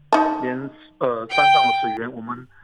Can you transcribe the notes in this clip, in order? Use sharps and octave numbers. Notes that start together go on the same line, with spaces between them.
D#4 A5
G5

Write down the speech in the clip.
连呃山上的水源，我们